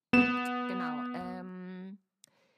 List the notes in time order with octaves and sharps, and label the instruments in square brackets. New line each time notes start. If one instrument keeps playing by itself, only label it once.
[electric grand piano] B3 E7